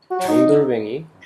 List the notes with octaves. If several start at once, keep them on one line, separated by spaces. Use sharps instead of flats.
F#4
F#3
D#4